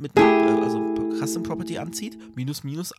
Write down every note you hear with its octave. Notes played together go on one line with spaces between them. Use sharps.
A3 E4 G4 G#4